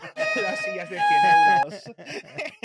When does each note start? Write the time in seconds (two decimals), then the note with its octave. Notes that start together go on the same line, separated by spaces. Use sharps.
0.18 D#5
0.98 G#5